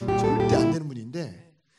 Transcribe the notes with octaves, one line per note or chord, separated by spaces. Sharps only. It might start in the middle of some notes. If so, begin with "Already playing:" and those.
Already playing: A#2 G3
G4
A4
G4
E4